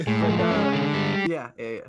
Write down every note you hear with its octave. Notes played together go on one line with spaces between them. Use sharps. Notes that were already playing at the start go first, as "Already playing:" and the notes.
A2 G#3
G#3
F3
A3
G#3 C#4
D3
G3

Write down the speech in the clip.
But uh, yeah, yeah, yeah.